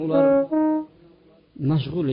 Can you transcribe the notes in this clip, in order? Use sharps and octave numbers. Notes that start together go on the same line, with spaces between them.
C#4
D#4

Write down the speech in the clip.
ular mashg'ul